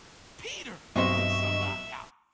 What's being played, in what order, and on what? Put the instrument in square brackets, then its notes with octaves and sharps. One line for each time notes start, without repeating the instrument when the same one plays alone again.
[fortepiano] B1 C4 C6 [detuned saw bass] G2 [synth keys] D#5 C#6 [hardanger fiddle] E5